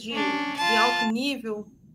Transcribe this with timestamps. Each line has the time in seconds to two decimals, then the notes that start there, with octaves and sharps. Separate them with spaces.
0.10 C#4 D4
0.56 F4 A5